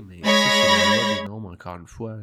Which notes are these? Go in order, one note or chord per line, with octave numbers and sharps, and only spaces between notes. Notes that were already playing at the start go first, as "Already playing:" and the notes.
G#3 C#5 B5 G#6 A#6